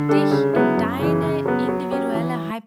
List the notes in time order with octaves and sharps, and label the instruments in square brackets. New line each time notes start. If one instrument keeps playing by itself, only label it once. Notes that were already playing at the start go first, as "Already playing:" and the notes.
Already playing: [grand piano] D3
G3 D4 A4
C#3
F#3 B3 E4
F#2
C#3 E3
C#3
F#3 B3
F#3
C#4 G4
E3